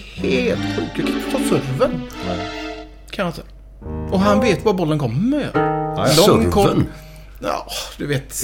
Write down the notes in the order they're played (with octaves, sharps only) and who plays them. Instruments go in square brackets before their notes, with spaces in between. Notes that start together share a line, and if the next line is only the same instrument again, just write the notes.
[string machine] E2 F#3 B4
G#2 D4 F5 G5 A5 A#6
A3 C#4 D4 F#4 G4 A4
B3
D#4 A4 E5 F5
[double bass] D#2 G#2
[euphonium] C4
[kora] D#3 A4 D#5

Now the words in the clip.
helt sjukt. Jag kan inte ta serven. nej. Kan jag inte. Och han vet var bollen kommer. Ja, ja. Serven? Ja, du vet.